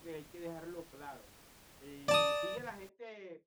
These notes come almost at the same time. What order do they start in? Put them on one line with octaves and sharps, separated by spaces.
D5 A5 D#6